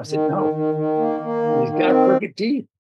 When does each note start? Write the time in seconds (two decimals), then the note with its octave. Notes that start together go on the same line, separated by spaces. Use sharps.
0.07 D#3
0.30 D#3
0.53 D#3
0.74 D#3
0.98 A#3
1.20 A#3
1.42 D#3
1.64 D#3
1.86 C4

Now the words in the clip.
I said, no, he's got crooked teeth.